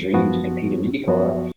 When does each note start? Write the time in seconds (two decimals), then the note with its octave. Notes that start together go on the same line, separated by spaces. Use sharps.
0.13 F#2 F3 B3 F#4
1.08 F#2 F3 B3 F#4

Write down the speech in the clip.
dream to compete in IndyCar.